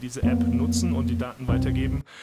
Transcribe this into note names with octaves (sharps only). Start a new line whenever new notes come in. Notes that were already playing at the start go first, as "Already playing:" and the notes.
F2 A#3 B3
B1 F2 B2 C4